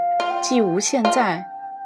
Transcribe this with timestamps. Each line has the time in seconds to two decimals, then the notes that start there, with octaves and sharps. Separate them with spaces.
0.20 F4
1.05 F4